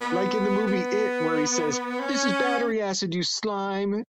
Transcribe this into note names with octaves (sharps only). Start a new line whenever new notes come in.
B3
B3
C#4